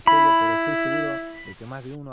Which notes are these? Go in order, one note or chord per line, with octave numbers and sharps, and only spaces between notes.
E4 B5